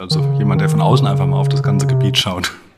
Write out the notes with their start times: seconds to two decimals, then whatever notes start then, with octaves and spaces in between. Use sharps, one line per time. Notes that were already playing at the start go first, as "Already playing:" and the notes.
0.11 D#3
0.20 C#3
0.56 D#3
0.92 C#3
1.65 C#3
1.89 C3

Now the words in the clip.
Also jemand, der von außen einfach mal auf das ganze Gebiet schaut.